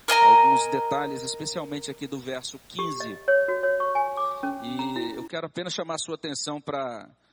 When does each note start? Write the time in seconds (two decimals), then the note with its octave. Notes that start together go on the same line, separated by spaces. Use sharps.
0.08 A#4 D#5 G#5 A#5
2.79 G4
3.00 D#5
3.28 C#5
3.48 F#4
3.63 C#5
3.80 C#6
3.95 G#5
4.17 D6
4.43 C#4
4.79 A#5
4.96 E4